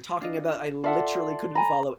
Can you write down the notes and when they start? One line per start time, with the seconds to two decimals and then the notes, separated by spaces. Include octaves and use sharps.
0.21 D4 F4 D#5
0.84 F4 A4 D5 E5 F#5 C6
1.55 G#5 A#5 B5